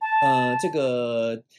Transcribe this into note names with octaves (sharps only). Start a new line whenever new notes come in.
A5